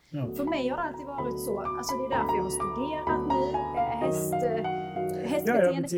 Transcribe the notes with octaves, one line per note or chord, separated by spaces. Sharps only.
D2 D3 F#3 B3
B5
A#5
A#5
D2 D3 F#3 B3 B5
D6
B5
D2 D3 F#3 B3 A#5
B5
A#5
D6
D2 D3 F#3 B3 B5
A#5
G#5
F5
F#2 D#3 F#3 D#5
F5
F#5
F#2 D#3 F#3 F5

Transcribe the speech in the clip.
Ja. För mig har det alltid varit så, alltså det är därför jag har studerat nu, eh, häst, eh, hästbeteende.